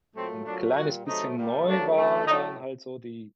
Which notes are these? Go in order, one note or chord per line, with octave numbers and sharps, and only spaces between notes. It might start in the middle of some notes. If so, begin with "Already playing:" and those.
A#2 F#3 A3 C4
A#2 F#3 A3 D4
A#2 G3 F#4
C3 F#3 A3 D#4
A#2 G3
G2 F#3 A3 D4
F#2 D3 A3
A2 F#3 A3 D#4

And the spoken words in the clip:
ein kleines bisschen neu war, waren halt so die